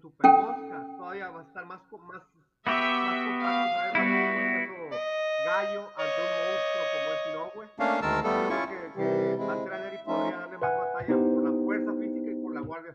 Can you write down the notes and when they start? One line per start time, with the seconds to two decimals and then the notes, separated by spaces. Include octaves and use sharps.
0.24 C#4 A4 G5
2.67 B3 F#4 G4 E5
3.42 F5
3.95 G3 B3 E4 F#4
4.92 D#5
5.99 C#5 D#5
7.79 A3 A#3 C#4 D4 F5
8.02 D2 D#3 G#3 A#4 A5 E6
8.24 G3 A3 B3 A4
8.49 C#4 E4 F4 C#6
8.96 C3 E3 G3 G4
9.38 G#3 C4 E4
9.71 E5
10.07 F3 A3 C#4 D#4 F4 E5
10.62 B4 E5 F#5 G#5
11.08 B3 D#4 E4 G4 C5